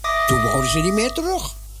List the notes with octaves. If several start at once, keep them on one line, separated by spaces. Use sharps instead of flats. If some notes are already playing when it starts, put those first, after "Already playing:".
E5 D6 D#6 A#6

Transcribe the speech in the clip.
toen wouden ze niet meer terug.